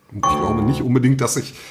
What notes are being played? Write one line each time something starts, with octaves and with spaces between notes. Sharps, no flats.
D2 G5 C#6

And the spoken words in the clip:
Und ich glaube nicht unbedingt, dass ich,